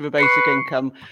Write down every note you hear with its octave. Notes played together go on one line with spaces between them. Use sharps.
B4 C#6 C7 C#7